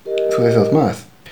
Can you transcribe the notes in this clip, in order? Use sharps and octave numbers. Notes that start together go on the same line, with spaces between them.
G4 A#4 D#5